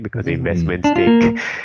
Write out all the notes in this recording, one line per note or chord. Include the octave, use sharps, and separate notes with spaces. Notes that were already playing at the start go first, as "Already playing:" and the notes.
D4
F4
A#3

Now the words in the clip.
Because mm-hmm. investments take